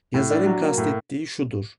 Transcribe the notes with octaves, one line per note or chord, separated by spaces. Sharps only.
A2
D4
F#3
A#3
A2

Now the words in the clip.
Yazarın kastettiği şudur.